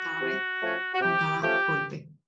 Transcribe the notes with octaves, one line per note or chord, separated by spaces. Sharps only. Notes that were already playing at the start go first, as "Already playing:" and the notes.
Already playing: F#4
C3
F3 A3 C#4
F#4
C3 G4
F3 A3 C#4 G4